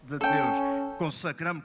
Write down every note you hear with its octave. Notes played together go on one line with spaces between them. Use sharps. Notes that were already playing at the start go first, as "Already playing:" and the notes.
C#4 A4 G5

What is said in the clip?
de Deus. Consagramos